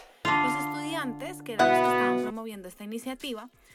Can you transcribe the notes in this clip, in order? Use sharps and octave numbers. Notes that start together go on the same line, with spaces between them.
D3 F4
B2 B3 E4 F#5